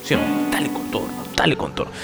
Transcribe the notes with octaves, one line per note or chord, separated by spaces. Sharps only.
G#3 B3 C#4 D4 D#5